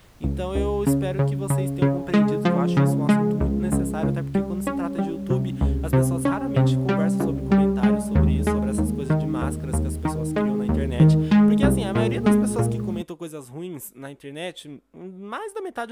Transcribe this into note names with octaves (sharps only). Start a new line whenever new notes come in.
C#2
C#2
C#3
C#3
C#3
C#3
G#3
F3
C#3
G#3
C#2
C#2
C#2
G3
C#4
G3
C3
C#2
C3
C#4
C3
G3
C#2
G3
G#3
D#2
G#3
D#2
D#3
D#2
D#2
D#3
G#3
D#2
D#3
G#3
C2
A#2
G#3
A#2